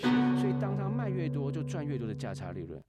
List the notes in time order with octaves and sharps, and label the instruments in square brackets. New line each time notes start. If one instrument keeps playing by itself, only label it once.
[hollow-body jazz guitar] C#2 D3 B3 F#4 F#5 A#5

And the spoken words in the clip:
是，所以当他卖越多，就赚越多的价差利润。